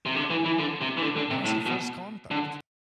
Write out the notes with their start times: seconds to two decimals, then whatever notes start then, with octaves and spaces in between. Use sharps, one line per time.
0.06 C3
0.16 D3
0.30 E3
0.45 E3
0.59 D3
0.81 C3
0.97 E3
1.02 D3
1.17 D3
1.30 C3
1.44 A2
1.66 B2
2.31 D3